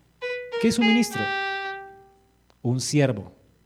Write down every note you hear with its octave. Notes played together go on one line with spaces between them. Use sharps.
B4
A#4
G#4
G4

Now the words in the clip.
¿Qué es un ministro? Un siervo,